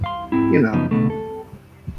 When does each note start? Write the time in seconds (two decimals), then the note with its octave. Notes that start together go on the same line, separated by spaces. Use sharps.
0.04 F5 C6
0.32 G#2 C4 E4
0.72 F#2 C#3 F3 B3 D#4
0.91 C#2 B2 D3 A3
1.10 A4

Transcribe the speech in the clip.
you know,